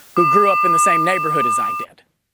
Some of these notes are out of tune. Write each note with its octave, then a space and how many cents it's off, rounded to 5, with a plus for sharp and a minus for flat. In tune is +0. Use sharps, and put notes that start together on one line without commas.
D6 +40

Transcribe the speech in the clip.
who grew up in the same neighborhood as I did.